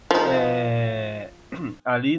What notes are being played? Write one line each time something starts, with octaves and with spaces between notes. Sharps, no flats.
F3 D#4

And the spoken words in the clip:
é, ali